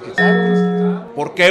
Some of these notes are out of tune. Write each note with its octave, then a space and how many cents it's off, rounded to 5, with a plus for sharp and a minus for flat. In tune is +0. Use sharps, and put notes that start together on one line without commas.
F#3 -45 G#4 +0 E6 +0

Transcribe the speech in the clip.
quitaron. Porque